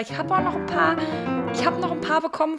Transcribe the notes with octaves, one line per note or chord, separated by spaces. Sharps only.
C#3
E3
E2 D4
G3
F3 F4
A2 E4
A2 D#4
F3 A#3
F3 C4
A2 B3
A#3
A2 B3
F3
E3
G3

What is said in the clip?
ich habe auch noch ein paar. Ich habe noch ein paar bekommen